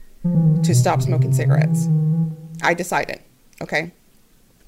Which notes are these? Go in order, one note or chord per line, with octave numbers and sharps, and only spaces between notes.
F3
E3
D#3
E3
B2
C3
C3
C3
C3
C#3
D#3
E3
D#3
E3